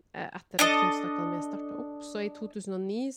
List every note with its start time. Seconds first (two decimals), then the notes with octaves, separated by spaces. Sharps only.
0.59 D4 A4 D#5